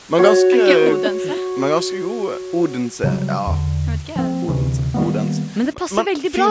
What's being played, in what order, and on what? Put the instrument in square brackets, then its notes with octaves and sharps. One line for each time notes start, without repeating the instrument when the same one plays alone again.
[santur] F#4 C#5
[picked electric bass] C#3 F#3 G3
E2 D3
F3 C4
D2 C3 E3
D#3 G3 A#3 B3